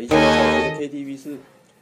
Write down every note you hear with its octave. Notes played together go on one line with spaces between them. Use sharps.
D#2 D#3 A4 C#5 D#5 G#5